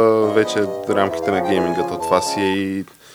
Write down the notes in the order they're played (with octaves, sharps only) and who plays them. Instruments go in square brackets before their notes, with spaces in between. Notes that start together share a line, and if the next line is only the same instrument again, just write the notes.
[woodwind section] G2 [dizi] D#5
[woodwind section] D3 F3 G#3 B3
G2
D3 F3 G#3 B3
[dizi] F5
[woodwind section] E2 [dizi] E5
[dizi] F5
[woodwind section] C#3 [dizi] F#5
[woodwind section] F3
[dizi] G5
[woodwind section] E2 [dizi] G#5
[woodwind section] C#3 F3
[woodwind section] E2 [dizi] A5
[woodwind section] C#3 F3 G#3 C#4